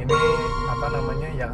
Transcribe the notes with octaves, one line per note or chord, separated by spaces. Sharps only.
A#4 C6 C#6 F6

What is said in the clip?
ini apa namanya yang